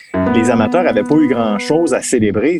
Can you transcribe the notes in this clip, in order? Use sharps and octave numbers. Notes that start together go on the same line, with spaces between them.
F#2
B3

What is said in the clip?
les amateurs n'avaient pas eu grand-chose à célébrer.